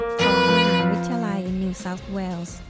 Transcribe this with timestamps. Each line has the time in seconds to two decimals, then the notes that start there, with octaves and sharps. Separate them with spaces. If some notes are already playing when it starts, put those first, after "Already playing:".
Already playing: A#3
0.19 F2 B4
0.48 F3
0.79 F3